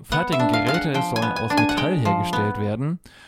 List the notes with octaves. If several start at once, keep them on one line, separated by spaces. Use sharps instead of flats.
B3 F#5
E5
D4
F5
G#3 F5
F#5
F3 G5
G#5
B3
G#5
D4
G#5
F#5
G#3 G5
F3
B3